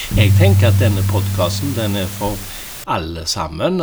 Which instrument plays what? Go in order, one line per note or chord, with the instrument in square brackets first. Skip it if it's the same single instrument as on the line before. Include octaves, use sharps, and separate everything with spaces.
[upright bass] G2 A#2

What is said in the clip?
jeg tenker at denne podkasten, den er for alle sammen.